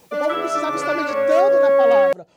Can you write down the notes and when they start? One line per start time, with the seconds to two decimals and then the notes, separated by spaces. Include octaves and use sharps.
0.10 D4 D5
0.29 E2 E4 E5
0.55 D4 D5
0.68 C#3 E3
0.81 D4 D5
1.07 A2 C#4 C#5
1.46 E3
1.84 G2